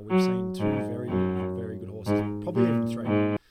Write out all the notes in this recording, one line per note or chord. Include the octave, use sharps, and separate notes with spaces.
F#3
G#2
F#2
G#2
A#2
G#2